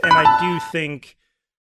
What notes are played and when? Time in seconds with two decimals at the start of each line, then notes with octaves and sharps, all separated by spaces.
0.04 F#6
0.11 B5
0.18 E6
0.25 A5